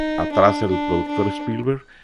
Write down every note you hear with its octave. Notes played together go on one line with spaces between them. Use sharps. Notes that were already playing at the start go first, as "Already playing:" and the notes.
Already playing: D#4
D4
D4
D4